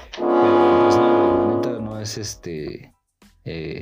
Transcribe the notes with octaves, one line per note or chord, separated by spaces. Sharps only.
D3 G#3 B3 C#4 F4